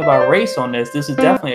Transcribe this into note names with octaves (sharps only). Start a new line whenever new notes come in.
E5
D5
C5
C4